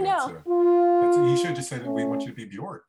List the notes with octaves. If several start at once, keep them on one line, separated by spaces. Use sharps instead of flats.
F4
A3 C#4